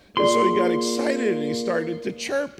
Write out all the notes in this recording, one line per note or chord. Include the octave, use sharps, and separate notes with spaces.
A#3 F4 G#4 D5 C6